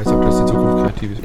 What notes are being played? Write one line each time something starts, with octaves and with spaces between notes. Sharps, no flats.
F#3 B3 D#4
F#3 B3 D#4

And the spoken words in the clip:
Ich sag, dass die Zukunft kreativ ist.